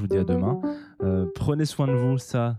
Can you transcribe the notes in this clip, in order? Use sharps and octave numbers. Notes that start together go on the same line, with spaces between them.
G3
B3
F#3
D4
G4
B4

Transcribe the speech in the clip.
vous dis à demain. Euh, prenez soin de vous, ça,